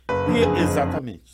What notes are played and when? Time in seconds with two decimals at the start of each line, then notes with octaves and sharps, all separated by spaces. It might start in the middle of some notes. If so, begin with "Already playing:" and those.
0.09 F#1 B4
0.26 F2 D3
0.41 F#1 G#4
0.58 F2 D3